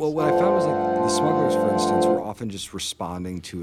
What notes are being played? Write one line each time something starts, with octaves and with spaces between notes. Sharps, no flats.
G2 F3 A3 F4 C5 F#5